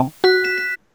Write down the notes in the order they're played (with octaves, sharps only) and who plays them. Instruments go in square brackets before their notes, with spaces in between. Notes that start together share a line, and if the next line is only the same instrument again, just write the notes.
[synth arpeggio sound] F#4 [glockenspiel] F#6 B6
[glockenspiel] B6 E7
B6